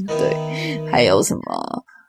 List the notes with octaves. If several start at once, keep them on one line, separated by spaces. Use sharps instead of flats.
D#3 B3 E4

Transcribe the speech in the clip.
对，还有什么